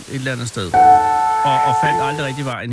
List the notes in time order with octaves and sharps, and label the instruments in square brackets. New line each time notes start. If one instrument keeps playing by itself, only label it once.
[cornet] A4 [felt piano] F#5